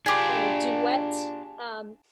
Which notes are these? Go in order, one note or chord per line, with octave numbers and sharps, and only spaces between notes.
D4 F4 G4 G#4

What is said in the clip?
in a duet um,